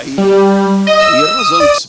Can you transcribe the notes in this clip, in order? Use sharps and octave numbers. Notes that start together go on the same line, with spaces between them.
G3
D#5
E6
D#6
D5